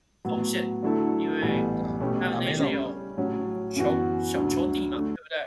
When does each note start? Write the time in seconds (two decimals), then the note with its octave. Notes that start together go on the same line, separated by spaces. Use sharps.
0.25 A2 F#3 B3
0.83 D3 F#3 A3 E4 A4
1.42 A1 A2 G3 B3
2.00 B2 A3 C#4 G4
2.59 C#3 G3 C#4
3.17 A2 F#3 C#4
3.76 F#2 E3 B3 F#4
4.34 D2 D3 F#3
4.95 D3 A3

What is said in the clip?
锋线，因为对啊他们内线有球小球帝嘛、嗯，对不对？